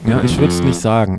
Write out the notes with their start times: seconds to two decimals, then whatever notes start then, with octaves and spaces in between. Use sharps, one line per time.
0.08 A#2
0.15 G2
0.23 B2
0.30 E2
0.37 F2